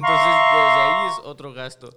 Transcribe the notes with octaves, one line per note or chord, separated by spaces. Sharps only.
E5 F5 A#5 C6 C#6